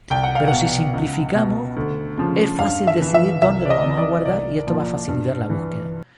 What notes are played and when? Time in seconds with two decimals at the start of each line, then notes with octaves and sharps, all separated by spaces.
0.10 C2 G5
0.23 F#5
0.35 F5
0.48 B2 F#5
0.94 C#2
1.35 B2
1.76 D2
2.18 C#3 F3
2.59 G2 F5
2.87 E5
3.01 E3
3.14 E5
3.42 C2 E5
3.65 D5
3.70 D#5
3.84 C3 E3
3.98 D5
4.25 C2 D5
4.67 A#2 F3
5.08 G2
5.50 E3